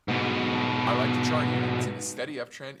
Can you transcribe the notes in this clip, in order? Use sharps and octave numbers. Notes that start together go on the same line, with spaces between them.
G#2 B2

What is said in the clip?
I like the chart here. It's in a steady uptrend.